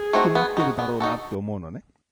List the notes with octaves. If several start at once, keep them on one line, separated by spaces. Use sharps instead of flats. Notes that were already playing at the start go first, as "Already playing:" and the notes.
Already playing: G#4
A3 C4 D#4 F#4
B3
D#4 F#4
B3
D#4 F#4 A4